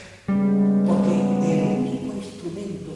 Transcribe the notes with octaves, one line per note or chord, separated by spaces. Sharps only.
C#3 G3 G#3 B3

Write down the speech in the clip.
Porque el único instrumento